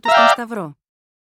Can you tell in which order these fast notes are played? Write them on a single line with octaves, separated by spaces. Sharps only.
A#5 E5 F5 G5 D5